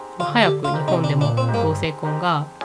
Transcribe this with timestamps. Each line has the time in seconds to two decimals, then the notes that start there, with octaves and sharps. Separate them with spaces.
0.20 D3 F4
0.42 G4
0.65 F4
0.88 C3 D#4
1.04 D4
1.21 A#2 D4
1.37 C4
1.54 G2 A#3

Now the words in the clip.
まあ、早く日本でも同性婚が